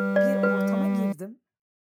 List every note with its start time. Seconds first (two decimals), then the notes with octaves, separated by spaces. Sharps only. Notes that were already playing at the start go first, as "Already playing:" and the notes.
Already playing: G3 B4
0.16 D5
0.43 B4